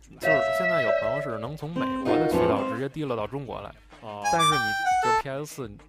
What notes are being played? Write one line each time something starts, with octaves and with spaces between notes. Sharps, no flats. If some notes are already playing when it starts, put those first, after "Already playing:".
C#5 E5 F5 F7
C#5 D5
C4
D#4 F4 F#4 A#4 F5
E2 F3 C#4 F5
C4 F5
G#5
D6
G5
F#5
A4